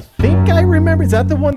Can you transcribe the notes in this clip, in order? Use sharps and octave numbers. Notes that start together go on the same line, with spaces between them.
D#1 F#2